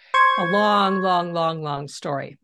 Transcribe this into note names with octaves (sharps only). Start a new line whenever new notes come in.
C5 C#6 G#6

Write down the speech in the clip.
a long, long, long, long story.